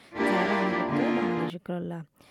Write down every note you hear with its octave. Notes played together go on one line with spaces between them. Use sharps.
A#3 D4 E4 F4 G4
D3 A#3 F4 G#4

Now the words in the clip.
যারা হাম করতো বাংলাদেশ করলা